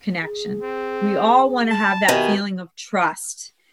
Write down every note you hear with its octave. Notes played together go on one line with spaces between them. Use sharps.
G#4
C4
A5
B2 D#3 G4 G#5